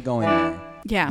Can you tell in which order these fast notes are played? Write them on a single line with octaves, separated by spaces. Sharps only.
E3 D4 E4